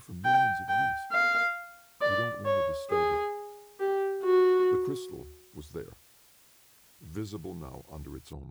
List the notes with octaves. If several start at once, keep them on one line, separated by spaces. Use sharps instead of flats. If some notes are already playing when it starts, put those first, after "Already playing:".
G5
G5
F5
D5
C#5
G#4
G4
F#4